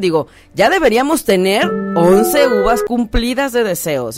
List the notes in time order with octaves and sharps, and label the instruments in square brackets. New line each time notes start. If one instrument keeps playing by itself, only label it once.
[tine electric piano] G3 [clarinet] A4
[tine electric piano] F4 F#5
[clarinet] B4 [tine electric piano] D#6
[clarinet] G#4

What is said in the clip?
Digo, ya deberíamos tener 11 uvas cumplidas de deseos.